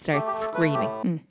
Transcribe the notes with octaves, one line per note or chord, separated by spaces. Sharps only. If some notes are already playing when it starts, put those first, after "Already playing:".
A3 G4
G4
A3
A4
A3 B4
A2 G4